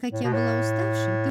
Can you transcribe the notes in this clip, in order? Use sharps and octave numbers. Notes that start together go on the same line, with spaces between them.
A2
B2
A2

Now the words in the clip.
как я была уставшей, то